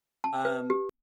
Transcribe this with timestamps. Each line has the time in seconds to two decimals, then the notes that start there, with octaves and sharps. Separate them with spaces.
0.24 A5
0.45 B4
0.70 G4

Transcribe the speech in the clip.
Um,